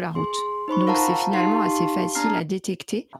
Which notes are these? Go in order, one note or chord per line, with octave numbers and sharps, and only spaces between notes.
G#4 C6
D#4 C5 B5 C#6
F4 A#4 F5 F#5 A5 A#5
D#4 G4 F5 A5 C6 C7
B3 D4 A5 A#5 F6 C7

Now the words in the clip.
la route. Donc c'est finalement assez facile à détecter.